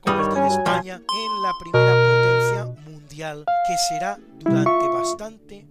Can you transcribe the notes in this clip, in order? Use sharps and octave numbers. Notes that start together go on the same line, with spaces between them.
E2 G2 G3 D#6
D#3 C#5
C#4 G#5
F#3
B1 F3
C6
B2 A#4
F5
C3 G3 E4
F4 E5 C#6